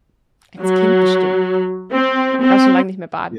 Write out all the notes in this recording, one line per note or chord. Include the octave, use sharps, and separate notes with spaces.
F#3
C4
C4